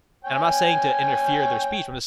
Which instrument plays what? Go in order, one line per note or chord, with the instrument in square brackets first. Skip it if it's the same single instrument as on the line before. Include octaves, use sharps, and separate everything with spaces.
[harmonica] C#5 G5 G#5